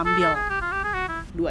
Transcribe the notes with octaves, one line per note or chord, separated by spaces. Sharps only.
A4
A4
G#4
G4
F4
G4
G#4
F#4
E4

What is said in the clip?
ambil. Dua